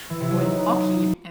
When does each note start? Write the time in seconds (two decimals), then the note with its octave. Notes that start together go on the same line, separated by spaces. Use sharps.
0.10 E3
0.20 C3
0.31 F#3
0.41 D#4